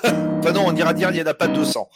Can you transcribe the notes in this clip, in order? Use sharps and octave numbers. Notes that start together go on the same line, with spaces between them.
G2 E3 A#3 D#4
C#3 G3 B3 D#4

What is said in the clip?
enfin non, on ira dire il y en a pas 200.